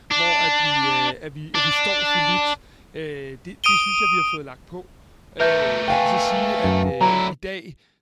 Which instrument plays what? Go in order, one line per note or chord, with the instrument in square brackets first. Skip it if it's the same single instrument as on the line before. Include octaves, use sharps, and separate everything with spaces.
[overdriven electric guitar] D4
D4
[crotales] D#6 D7 D#7 G7
[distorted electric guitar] A3 A#4 [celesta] B4 E5 G6
[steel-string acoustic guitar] B4 F5 G#5 [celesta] G5
[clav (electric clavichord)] F#2
[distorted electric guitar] D3 E4 [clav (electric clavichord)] F#3 [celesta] A#5